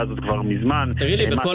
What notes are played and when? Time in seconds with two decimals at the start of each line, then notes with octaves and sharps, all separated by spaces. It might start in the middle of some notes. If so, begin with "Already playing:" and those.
Already playing: C2 C3 C4
0.30 F#1 B2 B3
0.72 E2 B2 B3
1.13 C#3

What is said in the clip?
הזאת כבר מזמן. תגיד לי, בכל